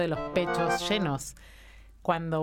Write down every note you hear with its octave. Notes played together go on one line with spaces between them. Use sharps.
D3 E5
F3
A#3 F#5
G#5
F3 G5
F3